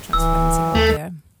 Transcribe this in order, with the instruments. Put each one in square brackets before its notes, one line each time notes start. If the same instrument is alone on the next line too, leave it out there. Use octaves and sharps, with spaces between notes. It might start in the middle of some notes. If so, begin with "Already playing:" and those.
[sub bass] D1 [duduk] E3 [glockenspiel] E6
[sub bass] D#2 [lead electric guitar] A3